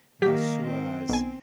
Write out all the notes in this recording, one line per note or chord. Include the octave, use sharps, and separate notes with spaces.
D#3 F#3 A#3 G4 B6
C4
B1 G#5